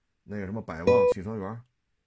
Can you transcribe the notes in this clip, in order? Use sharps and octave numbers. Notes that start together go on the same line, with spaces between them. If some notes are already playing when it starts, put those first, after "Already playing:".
B4